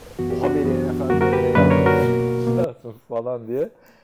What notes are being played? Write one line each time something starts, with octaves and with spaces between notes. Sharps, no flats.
F#2 E3 B3 F#4
G4
D4 F#4
F#2 E3 B3
F#2 D3 A#3 F#4 A#4
F#4 A#4
G4 B4
F#2 D3 A#3 B4 D5
A#4 C#5
F#4 A#4
B2 A#3
B2 A#3